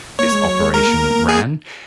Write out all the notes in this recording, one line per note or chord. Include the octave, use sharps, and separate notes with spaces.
A#3 C#5
G#3
F#3
G#3
G#3 A#4
A#3
A#3
A#3
G#4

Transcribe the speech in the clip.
this operation ran.